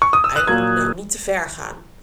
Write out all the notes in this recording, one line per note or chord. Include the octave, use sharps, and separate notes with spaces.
C#6
D#6
E6
F#6
A#2 F#3 A#3 G#6